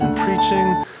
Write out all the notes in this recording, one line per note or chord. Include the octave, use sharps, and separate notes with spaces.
D2 D3 A3 F#5
A5
A5
A5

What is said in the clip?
in preaching